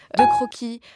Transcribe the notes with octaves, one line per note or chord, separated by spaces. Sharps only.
G#5